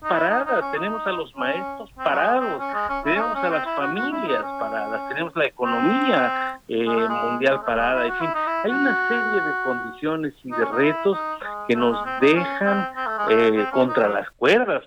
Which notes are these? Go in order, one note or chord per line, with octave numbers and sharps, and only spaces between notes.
D#4
E4
D#4
D#4
C#4
D#4
C#4
C4
F#3
G#3
C4
C#4
G#3
C#4
E4
C#4
D#4
C#4
C4
E4
F#4
F#4
E4
D#4
C#4
C4
G#3
A3
G#3
G#3
A3
G#3
E4
F#4
E4
D#4
E4
F#4
D#4
C#4
D#4
E4
D#4
G#3
A3
G#3
C4
D#4
C#4
C4
C4
A3
G#3
A3
C4
C#4
D#4
F#3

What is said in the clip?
paradas, tenemos a los maestros parados, tenemos a las familias paradas, tenemos la economía eh, mundial parada, en fin, hay una serie de condiciones y de retos que nos dejan eh, contra las cuerdas,